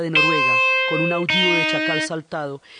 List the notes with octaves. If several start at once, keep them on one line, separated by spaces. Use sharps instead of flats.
C5
D#4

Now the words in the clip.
de Noruega, con un aullido de chacal saltado,